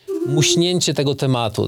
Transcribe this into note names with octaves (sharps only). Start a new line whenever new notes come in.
G4
E4
F4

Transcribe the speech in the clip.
muśnięcie tego tematu.